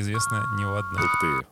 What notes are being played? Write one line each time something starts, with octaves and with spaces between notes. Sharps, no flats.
C#6 F6
B5 D#6 F#6 C#7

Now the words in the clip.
известно, ни у одной. Ух ты.